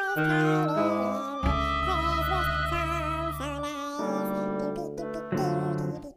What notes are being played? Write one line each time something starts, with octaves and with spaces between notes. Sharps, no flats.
D#3
G#2 G#3 E4
C#2 D3 D#5 E5
D2 G3 A#3 D#4 A4
A3 B4
F#2 D3 F3 F#3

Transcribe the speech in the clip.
is tiny, and it plays this song so nice. Doopy doopy doo, doopy